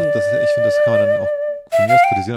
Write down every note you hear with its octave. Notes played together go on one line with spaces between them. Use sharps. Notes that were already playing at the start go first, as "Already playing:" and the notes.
Already playing: D5
E5
F5
G5